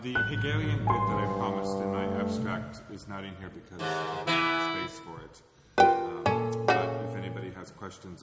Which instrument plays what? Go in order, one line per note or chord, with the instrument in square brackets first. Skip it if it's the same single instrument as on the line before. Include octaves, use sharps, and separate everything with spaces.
[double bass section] A1 G#2 F#3 [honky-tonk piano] F#6
[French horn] G2 [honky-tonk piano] G#5 C6
[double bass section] F#2 A3
[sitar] D#2 G#2
[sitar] E3 B3 [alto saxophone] E4
[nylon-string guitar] F4 G4 A#4 [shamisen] B4 G5
[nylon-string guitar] A#2 A4 A5 [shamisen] C#4
[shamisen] C#3 F#4